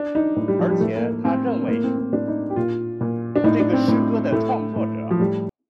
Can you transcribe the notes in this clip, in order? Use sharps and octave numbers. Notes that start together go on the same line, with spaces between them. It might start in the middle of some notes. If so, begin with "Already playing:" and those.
Already playing: D4
D#4
A2
G3
F3
G3
A2 A3
A#3
A#3
A2 C4
A#3
A2 A#3
C4
C4
A2 D4
D#4
G4
A#2 F4
A#2
D4
A2 D#4
D4
C4
A2
A2 A3
A2
F3
A2 G3